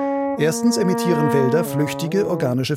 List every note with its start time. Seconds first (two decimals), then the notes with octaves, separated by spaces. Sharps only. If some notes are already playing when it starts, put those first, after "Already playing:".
Already playing: C#4
0.37 A#3
1.66 C#3
2.10 E3